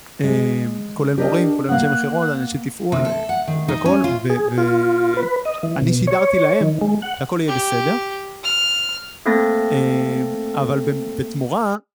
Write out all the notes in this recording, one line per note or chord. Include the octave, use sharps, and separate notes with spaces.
G#3
D4 G4 A#4 D#5
A#3 F#5 F#6
C3
A4
F#5
D#3
D#4
C#4
F4
G#4
F4
B4
D#5
E3
B2
C#5
D#3
G#3
F#5
G4
F6
A3 A#3 C4 A4 A6 A#6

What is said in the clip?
כולל מורים, כולל אנשי מכירות, אנשי תפעול אה, והכל, ואני שידרתי להם שהכל יהיה בסדר, אמ, אבל בתמורה